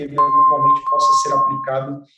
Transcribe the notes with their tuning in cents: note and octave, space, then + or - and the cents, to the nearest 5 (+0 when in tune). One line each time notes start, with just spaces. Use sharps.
C6 +10
C6 +40